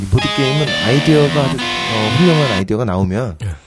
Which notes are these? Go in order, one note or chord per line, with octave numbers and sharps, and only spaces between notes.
D#5 G#5
D#2 D5
E2
B3 F4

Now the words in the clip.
이 보드 게임은 아이디어가 아주 어, 훌륭한 아이디어가 나오면 예.